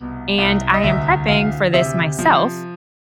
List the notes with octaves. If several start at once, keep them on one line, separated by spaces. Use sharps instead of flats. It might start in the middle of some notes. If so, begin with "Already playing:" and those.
Already playing: C2 B2
C2
D#5
D2 E5
D2 F5
C3 E5
F3